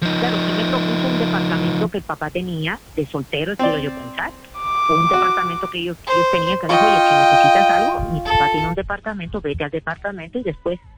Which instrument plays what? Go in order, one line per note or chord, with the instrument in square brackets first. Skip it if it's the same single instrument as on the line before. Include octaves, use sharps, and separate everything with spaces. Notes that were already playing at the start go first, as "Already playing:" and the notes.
[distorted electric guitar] F3 D#4
[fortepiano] C4 D5
[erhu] D6
[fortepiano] F#4
[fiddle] C5
[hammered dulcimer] F4 C#6 [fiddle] D#5 G5
[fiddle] A4